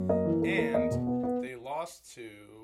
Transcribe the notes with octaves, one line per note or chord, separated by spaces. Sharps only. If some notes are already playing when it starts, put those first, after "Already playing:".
Already playing: F#2
A#3 D#5
E3
A#3
A#3
E2 D#5
B2
B3
B3